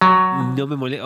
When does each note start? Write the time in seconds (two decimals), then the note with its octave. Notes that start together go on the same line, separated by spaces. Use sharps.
0.01 F#3